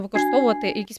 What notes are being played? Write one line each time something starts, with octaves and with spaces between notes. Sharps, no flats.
D4 F#4 G#5 G#6 C7